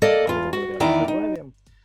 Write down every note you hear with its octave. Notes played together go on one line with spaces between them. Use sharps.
A#3 A4 D5 D#5
E2 F4
F#4
E2 D#3 E4 D5 A#5
D#4